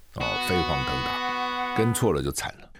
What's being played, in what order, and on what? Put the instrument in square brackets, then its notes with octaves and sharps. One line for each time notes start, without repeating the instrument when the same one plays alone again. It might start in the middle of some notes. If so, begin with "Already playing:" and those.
[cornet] B3 [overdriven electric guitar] F#4